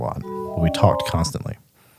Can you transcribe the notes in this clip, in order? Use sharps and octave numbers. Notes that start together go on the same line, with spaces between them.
G3 F#4 A4 B5
D#5 E5 G5
C#4 D4 D5
C5 D5 G#5 A#5 C6
B5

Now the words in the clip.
lot, but we talked constantly.